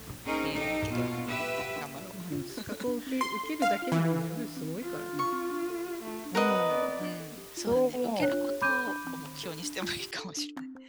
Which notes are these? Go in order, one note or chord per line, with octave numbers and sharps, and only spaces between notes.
C4 C#4 D#4 G#4 A#4
D#4 G4 A4
B2 F4
G4 B4 E5
C6
F5
E3
F4
C#6
A3
C4 A#4 B4 D#5 F#5
B3 D5
D4 C#5
B5 D6 G6 D#7